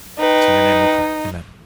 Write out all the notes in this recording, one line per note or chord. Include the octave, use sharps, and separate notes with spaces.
D#4 B4 G5